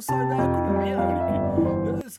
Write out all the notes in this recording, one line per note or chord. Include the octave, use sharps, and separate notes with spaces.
C3 A5
G5
F2
G3
G5
F2 F5
E5
G1
D5
E3
C5